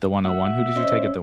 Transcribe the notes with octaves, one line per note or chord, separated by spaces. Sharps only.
F#4 E5
F#2 C4 C#4 D#5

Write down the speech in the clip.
the 101. Who did you take at the